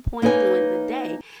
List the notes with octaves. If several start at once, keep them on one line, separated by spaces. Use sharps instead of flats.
A#3 D#4 B4 C#5 G#5